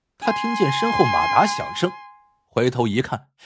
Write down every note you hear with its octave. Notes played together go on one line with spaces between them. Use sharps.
G#5 C6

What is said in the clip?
他听见身后马达响声，回头一看，